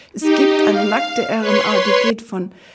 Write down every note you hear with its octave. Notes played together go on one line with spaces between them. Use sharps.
D#4 G4
F5
B4 C#5 C6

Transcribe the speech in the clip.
Es gibt eine nackte RNA, die geht von,